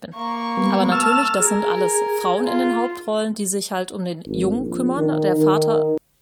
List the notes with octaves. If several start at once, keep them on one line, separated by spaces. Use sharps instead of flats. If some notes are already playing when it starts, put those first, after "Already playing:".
A#3 C#6
G3 B3
A5 E6 F6
G#4 A#4
F4
G#1
A#1
D#3
D#3